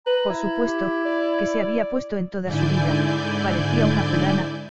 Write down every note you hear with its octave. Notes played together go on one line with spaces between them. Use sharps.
B4 A#5
E4
G4
D5
G#2 D3 E4 D5 G#5 G6